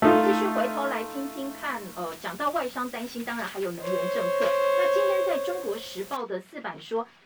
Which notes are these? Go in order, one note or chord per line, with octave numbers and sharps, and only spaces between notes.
A3 D#4 F4
C5 C#5